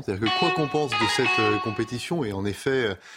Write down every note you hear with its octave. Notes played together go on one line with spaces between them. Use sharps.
F#4
G#4
A#4
G#4
F#4